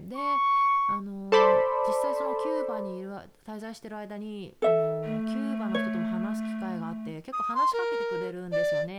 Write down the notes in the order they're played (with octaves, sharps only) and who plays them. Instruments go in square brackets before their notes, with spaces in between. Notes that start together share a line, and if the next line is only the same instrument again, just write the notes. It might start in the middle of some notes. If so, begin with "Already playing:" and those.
[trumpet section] C#6
[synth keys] A4 C5 D5 B5
[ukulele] A4 E5
[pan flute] A3
[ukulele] C#5
[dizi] D#6
C6
A#4
D5